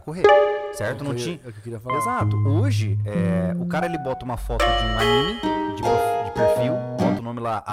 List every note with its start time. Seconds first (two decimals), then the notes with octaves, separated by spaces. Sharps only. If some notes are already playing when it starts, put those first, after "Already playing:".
0.24 G#4 D5
1.90 C6
2.21 G#2
3.15 F3
3.81 F#5
4.37 G1
4.60 F4 C#5 D5 E6 A#6 F#7
5.00 A#1 G#4 C#6 B6 G7
5.43 D#4 G4
5.83 G#4 A#4 D5 F5 G#5 A5
6.36 G#4 A#4 D#5
6.56 B2
6.98 G2 B2 F#3 G3